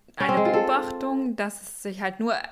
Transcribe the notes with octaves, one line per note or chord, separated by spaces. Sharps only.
C#4
C4
G#3
F4
A4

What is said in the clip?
eine Beobachtung, dass es sich halt nur,